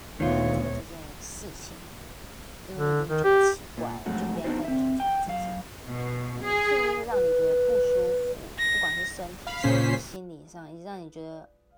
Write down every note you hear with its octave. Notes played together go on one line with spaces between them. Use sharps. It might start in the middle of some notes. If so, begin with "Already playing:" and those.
D2 A#2 D#3 B3 F4 C#5
D3
D#3
G4
A#2
F2 G#2 F#3 A3 F#4
B3 D4 D#4 F#4 C5
C4 E5
G5
F#2 F5
B2
G#4
B4
A#6
F5 B5
A#2 C#3 C#4 C5 B6 C7